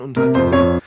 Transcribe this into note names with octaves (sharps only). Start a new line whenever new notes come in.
C3 A#4
F2 C5
F2 C#5